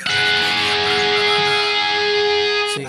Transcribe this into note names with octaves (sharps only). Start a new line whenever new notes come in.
G#4 F#5